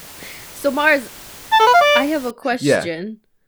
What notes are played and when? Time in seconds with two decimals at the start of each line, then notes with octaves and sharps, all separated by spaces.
1.53 A5
1.60 A4
1.67 B4
1.74 F5
1.81 D5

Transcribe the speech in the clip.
So Mars, I have a question.